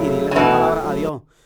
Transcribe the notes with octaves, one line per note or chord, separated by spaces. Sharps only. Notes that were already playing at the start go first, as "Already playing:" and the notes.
Already playing: C#3 F#3 A3 E4
C#3
B2 E3 A3 E4 A4
F#3 A3 E4